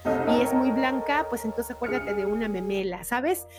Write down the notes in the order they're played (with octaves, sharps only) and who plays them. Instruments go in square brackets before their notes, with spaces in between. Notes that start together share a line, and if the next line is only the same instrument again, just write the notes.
[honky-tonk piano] C2 C#4 D#4 A4 D#5 F6
A4 A#4 C#5 D#5 G5
G#4 F6 C#7